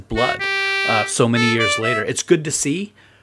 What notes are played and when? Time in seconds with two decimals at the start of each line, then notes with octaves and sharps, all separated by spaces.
0.16 F#4
0.40 G4
1.35 A4
1.59 D5
1.83 E5